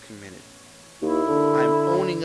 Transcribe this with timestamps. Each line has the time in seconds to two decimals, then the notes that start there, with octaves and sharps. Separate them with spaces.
1.02 D#2 E4
1.28 D3